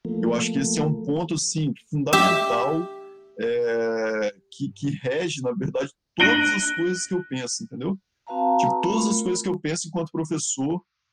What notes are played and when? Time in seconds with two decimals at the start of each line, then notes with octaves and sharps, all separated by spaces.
0.05 F3 A3 A#3
2.13 G4 E5
6.20 F#6 A#6 D7 D#7 F#7 G7
8.27 C4 F#4 B4 F5 A5 A#5
8.83 A3 F4 A#4 B5